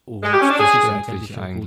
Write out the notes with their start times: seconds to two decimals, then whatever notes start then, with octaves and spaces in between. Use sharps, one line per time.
0.23 G#3
0.32 G4
0.41 C#4
0.50 D4
0.59 G#4